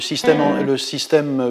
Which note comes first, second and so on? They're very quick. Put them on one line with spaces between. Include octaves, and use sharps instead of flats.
B3 C#4 A#3 D#4 G3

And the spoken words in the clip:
système,